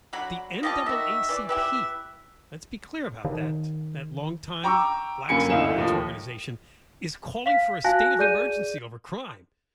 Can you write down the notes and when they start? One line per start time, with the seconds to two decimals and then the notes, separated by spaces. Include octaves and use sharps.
0.13 D3 F#3 B5
0.63 F3 G3 D#5 A5
0.86 D#3 F#4 E5
1.29 E3 D5
1.49 E4 G4 B4 E5
3.25 D#3
4.63 G5 A#5 C#6 D6 E6
5.29 G1 F#2 A#3 G#5 B5 C#7
5.50 G1 D2 E4 D#5 F5 E7
5.78 D#2 F3
7.46 F5 B6
7.84 F#4 F5 G#5 A5 F#6 A#6
8.19 G#4 D5 G6 D#7